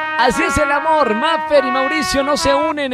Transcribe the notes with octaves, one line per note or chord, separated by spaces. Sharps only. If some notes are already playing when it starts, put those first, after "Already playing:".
Already playing: D#4
C#4
D#4
F#4
E4